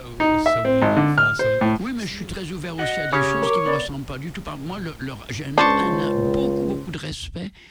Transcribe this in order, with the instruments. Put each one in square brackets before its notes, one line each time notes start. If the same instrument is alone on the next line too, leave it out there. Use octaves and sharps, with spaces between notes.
[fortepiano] D#4
E5
C4
G#1
D3
F6
C5
A2
[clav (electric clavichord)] F#4 [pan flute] D#5 [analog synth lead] F#5
[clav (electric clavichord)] C#3 C#4 [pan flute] G4 [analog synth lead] C#5
[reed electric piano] A#4 D6
[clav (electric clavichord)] B3 [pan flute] D5
[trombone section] C#2 [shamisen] D4 [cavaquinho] C5 A5 C#6